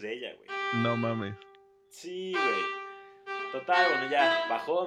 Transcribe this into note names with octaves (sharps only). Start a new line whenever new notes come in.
G4
G4
G4
F#4
E4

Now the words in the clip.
de ella, güey. No mames. Sí, güey. Total, bueno, ya bajó,